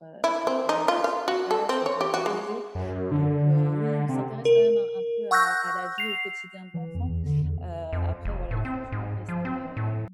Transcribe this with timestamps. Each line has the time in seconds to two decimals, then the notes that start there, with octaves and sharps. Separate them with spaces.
0.24 E4
0.47 C4
0.69 D#4
0.88 F4
1.04 F5
1.28 F#4
1.51 A4
1.69 C4
1.86 C#5
2.01 G4
2.14 F#4
2.26 G#3
2.75 F#2
3.11 D3
4.09 C3
4.45 A#4
5.31 F#5 C#6 E6 F#6 G6 A#6
5.98 C7 F7
6.74 E3
6.95 F2
7.09 E2
7.26 D3
7.42 E2
7.93 F2
8.25 F1
8.51 A2
8.65 C4
8.92 G#2
9.29 F3
9.45 C4
9.77 A2